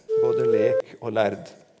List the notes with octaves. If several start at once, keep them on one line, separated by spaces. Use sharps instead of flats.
A4
C5